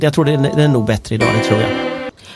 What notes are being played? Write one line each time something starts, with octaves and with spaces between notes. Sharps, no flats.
A3
B2 E3 C4 D4 E4 F#4 D6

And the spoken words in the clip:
Jag tror det är, det är nog bättre idag, det tror jag.